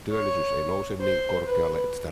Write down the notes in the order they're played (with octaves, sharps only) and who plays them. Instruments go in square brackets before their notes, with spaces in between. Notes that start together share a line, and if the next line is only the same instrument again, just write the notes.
[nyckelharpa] C#5
C5
B4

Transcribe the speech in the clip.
työllisyys ei nouse niin korkealle, että sitä